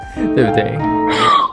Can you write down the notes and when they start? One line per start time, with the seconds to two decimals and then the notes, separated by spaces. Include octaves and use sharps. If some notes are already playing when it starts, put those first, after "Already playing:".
Already playing: G5
0.17 A3 D#4
0.42 F5
0.48 A#2 G5
0.79 A3 D#4 A#5
0.95 A#5
1.12 A#2 A5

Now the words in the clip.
对不对？